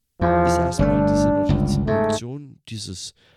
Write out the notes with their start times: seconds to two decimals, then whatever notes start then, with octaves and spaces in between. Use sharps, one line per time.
0.21 E2 F3
0.79 G1 D3 A3 D4
1.49 G1 C#2
1.87 G#2 A3